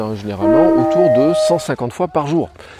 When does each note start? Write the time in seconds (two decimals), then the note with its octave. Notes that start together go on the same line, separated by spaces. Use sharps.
0.41 E4 D#5 A#5
0.78 G5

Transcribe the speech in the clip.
hein, généralement, autour de 150 fois par jour.